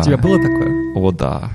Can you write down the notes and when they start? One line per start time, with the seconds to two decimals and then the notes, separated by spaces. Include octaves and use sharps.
0.23 C2 E4 A#6